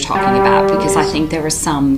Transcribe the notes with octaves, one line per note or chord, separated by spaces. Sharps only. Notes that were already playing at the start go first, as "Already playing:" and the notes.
G3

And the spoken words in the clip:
talking about because I think there are some